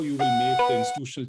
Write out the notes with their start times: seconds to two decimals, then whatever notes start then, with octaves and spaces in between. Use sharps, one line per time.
0.20 F#5
0.59 B4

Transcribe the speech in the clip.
you will make the institutional